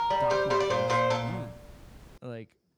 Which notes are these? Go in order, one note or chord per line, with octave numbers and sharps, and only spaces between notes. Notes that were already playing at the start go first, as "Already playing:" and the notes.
Already playing: A#4
G3
G3 C5
G3 C5
D5
A#2 C5
A#2 C5
A#2 A4